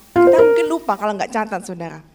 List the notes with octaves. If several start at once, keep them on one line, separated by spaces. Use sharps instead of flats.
F4
C5
A#4